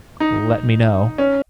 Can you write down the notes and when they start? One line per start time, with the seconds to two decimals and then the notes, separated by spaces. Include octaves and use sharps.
0.20 D#4
1.18 C#4